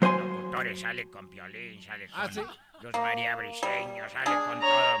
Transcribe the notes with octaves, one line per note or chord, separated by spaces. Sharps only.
F#3 C5 F#5 G#5 C6
A#3
G3
D4 G#4
C#5 A#5